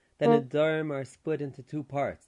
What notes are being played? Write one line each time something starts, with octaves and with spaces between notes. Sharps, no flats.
A#3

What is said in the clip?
that Nidarim are split into two parts.